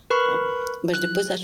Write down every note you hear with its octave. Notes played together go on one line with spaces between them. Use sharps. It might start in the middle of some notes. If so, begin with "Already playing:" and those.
A#4 B4 B5 C#6
F#6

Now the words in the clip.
Né? mas depois as